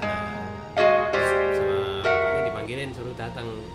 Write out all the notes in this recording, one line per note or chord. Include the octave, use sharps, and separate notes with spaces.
G#3
G#3 F#4 G#4 D#5 F5
G3 G#3 G4 C5
F#4 A#4 E5 F#5